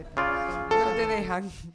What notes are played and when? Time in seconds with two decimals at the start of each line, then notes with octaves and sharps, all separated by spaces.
0.17 C#3 F4 D5
0.71 A4